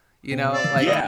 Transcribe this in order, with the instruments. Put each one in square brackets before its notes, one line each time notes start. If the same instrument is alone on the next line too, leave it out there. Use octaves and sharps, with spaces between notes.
[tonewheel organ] B2 C4
[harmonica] D5 E6 [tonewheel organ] F5
[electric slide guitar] D#3 A3 E4 [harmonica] D#5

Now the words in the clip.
you know? Like Yeah.